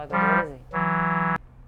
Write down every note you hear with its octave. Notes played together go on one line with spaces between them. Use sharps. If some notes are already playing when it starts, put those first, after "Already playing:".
F3 G3
E3 F#3